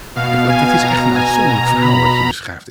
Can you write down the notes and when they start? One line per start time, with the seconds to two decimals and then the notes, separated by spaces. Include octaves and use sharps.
0.16 B2 F5
0.49 G#5
0.82 B2 A#5
1.15 G#5
1.48 B2 A#5
1.82 B5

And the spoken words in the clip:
eh, want Dit is echt een uitzonderlijk verhaal wat je beschrijft.